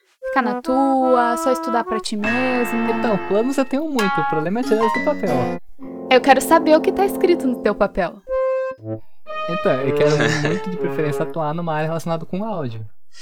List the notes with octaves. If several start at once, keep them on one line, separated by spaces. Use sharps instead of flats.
C5
B3
E4
E4
F#4
G#1 F4 A4 G#6 A#6 E7
C#4
C#4 G#4 F5
D#5 A#5 C6
F#2 B6
F2 F3 B3 B4 F#5
F2 A#2 F#3 A3 C4
C5
A2
D#5
D3
A4
C#3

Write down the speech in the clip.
ficar na tua, só estudar pra ti mesmo? Então, planos eu tenho muito. O problema é tirar eles do papel. Eu quero saber o que tá escrito no teu papel. Então, eu quero muito de preferência atuar numa área relacionada com áudio.